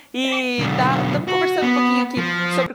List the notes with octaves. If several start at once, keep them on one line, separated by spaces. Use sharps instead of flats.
B1 D3
F#4
B3
F3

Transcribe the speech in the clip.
e tá, estamos conversando um pouquinho aqui sobre